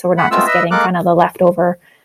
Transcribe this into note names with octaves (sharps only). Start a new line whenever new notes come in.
F#5 B5
G#3 A3 B3 C4 F4 E6
B4 D#5 E5 E6
G#3 A#3 A4 A#4 D6 F#6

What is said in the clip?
So we're not just getting kind of the leftover